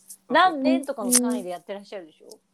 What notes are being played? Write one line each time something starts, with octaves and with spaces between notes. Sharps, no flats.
C4
B3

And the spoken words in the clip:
そう。何年とかの単位でやってらっしゃるでしょ。